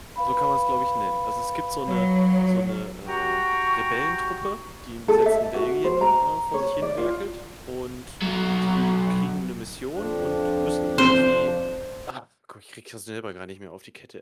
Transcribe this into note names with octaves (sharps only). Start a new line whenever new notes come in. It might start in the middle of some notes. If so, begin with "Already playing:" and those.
B4 F5 B5
F#3
F#4 G4 F#5 G5 A#5 C#6
A4
E5
F#4
C5
A#5
C#5
D5
F4
B1 F#3
F2 F3 D4
C4 C5